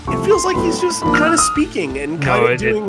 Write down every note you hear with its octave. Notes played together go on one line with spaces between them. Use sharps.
C2 C3 F3 A3 C#6
C6
C6
A2 F#3 B3 B5
B5
G#2 F3 A#3 D4 B5
F6
E6
D#6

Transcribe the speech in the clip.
It feels like he's just kind of speaking and No, kind of it- it- doing